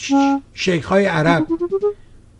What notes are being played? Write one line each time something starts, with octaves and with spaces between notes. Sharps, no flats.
C#4
C#4
D#4
E4
F4
G4
G#4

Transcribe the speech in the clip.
شیخ های عرب